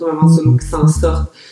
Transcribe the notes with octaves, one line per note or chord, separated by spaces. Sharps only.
E3
B2
F#1
D#3
D2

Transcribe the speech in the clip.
de mamans solo qui s'en sortent